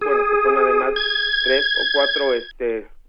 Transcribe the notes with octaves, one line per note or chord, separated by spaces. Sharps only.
G#4
G#6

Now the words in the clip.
bueno que son además tres o cuatro este